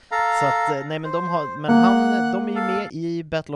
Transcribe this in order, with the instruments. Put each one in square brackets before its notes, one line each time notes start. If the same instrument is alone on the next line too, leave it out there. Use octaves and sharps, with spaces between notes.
[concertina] A4 F5 A#5
C5
[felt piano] A#3 [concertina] F#5 F#6
[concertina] A4 F5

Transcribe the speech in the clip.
Så att, eh, nej men de har, men han, de är ju med i Battle